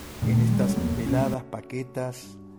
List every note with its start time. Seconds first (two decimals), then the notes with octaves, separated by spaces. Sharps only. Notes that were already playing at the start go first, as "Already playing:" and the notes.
0.22 A#2 D#3 A3
0.51 G3 G#3
0.76 E2 F3 A#3 B3
0.94 B1
1.06 C3 C#4
1.20 G#3 B3